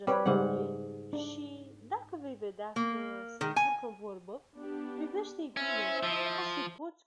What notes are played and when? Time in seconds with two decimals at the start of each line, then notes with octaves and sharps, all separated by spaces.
0.07 G3 C4 B4 C#5
0.26 G#2 C#3 G3 C4 F#5
1.13 D4
2.76 A#3
3.41 D#3
3.56 G#5
4.56 B3 D4 G4
5.57 C#4 E4 C5 E5
6.03 F3